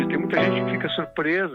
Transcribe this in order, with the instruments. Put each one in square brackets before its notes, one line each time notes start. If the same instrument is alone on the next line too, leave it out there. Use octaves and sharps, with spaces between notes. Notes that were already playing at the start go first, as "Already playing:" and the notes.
Already playing: [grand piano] E3 G3 B3
B2 G3 B3 C#5 E5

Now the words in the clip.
isso. Tem muita gente que fica surpresa,